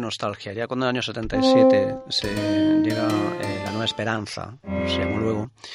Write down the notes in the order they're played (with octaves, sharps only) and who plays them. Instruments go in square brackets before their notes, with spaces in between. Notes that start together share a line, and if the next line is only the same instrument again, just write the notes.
[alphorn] C4
[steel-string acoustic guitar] B4
D#4
D#4
F3
D4
A4
[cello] F2 G3